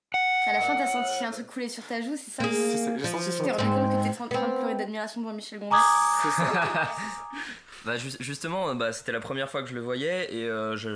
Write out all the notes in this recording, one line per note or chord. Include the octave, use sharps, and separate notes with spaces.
F#5
A#3 G#4
F3
G#2 C4
B3 C4
G#5 A#5 D6 D#6 G#6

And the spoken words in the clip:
À la fin, t'as senti un truc couler sur ta joue, c'est ça C'est ça, J'ai senti Tu son t'es rendu compte que t'étais en train de pleurer d'admiration devant Michel Gondry C'est ça. Bah, ju- justement, bah, c'était la première fois que je le voyais et euh, je,